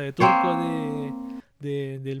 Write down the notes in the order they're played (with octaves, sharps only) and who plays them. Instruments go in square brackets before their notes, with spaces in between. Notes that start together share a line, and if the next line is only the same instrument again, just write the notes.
[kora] A#3 C4 C5 C#5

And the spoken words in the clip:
de turco de, del